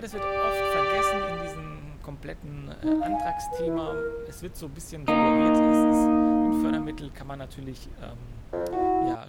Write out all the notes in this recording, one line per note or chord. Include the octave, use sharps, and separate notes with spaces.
G4 D5
D#4
F5
G#5
B4
E4
A#4
A#3 D#4
F2
E4 F#4